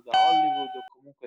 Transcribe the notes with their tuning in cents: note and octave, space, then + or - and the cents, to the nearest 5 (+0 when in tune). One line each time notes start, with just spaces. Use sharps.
F#5 +40